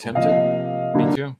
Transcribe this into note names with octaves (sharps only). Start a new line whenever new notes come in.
C3 F3 A#3 D#5 F5
D3 F#3 A#3